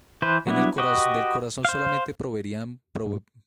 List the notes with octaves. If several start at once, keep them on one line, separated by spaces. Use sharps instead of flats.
E3 B4 C5
F#3 G3 B3 D4 E4
F#4 G4 B4 D#5
C5 F5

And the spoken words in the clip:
en el corazón, del corazón solamente proveerían,